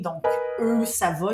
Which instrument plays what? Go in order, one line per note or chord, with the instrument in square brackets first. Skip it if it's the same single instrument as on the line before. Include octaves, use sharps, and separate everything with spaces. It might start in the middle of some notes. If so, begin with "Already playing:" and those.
[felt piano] A#4 B4 D#5 G#5 B5